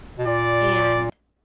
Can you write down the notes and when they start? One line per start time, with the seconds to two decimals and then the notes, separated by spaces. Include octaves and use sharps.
0.18 B2
0.27 A#2 D5